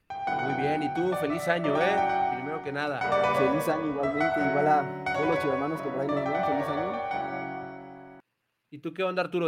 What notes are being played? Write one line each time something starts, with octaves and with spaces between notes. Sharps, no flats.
G5
D3 F#3 B3 E4 F#5
F#5
G5
G5
F#5
D5
E5
F#3 C#4 E4 D5
G5
F#5
G5
F#5
C#3 G3 A#3 F#5
D5
B4
C#5
E5
F#5
D3 F#3 C#4
F#5
C#5
B4
C#5
C#3 F#3 C#4 E4
D5
E5
G5
F#5
D5
A#4
C#5
D5
F#5
G5
C#3 F#3 C#4 E4 F#5